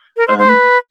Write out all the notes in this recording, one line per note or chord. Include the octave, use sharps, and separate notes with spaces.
A#4
C5
C5
B4